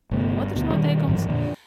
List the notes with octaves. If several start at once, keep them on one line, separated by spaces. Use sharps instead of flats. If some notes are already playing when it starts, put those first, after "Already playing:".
G1 C3 A3 B3
G2
D2 B2
B2 D#3 G3
G1 A2 E3 F#3
F2 A#2 D3